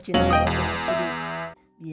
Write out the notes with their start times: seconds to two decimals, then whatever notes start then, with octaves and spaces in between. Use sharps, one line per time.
0.14 E1 F#3 C#4 F5 F#7
0.31 D#5 G5 D#6
0.47 E2
0.88 E5